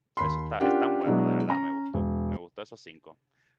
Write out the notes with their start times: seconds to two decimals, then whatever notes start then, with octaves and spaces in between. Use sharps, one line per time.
0.17 D#2 B5 C6
0.60 C#4 D4 F4 G4 A#4 F#5
1.05 B2 F#3 G#3 B3 D4 E4
1.48 C#4 A#5
1.94 E1